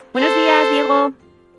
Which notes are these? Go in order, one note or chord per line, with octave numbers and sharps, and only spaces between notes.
A4 C5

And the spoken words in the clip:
Buenos días, Diego.